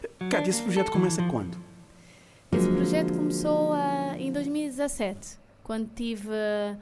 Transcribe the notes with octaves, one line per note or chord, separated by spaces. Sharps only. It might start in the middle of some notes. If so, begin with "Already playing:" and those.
F#3
D4
A#3
A4
E3
F3
D3 F3 F#3 G#3 A#3 D4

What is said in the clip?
Kátia, esse projeto começa quando? Esse projeto começou em 2017, quando tive